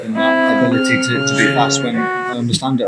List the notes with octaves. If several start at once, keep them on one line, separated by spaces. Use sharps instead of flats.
C4 E4
F6
C#3
F#4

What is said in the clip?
in that ability to, to be fast when I understand it.